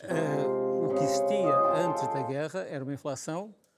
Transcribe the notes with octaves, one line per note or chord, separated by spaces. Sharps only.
C3 G#3 F4 C6
C#3 G#3
F4 D#5
G5 A5 C6
F4 A4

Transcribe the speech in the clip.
Uh, o que existia antes da guerra era uma inflação,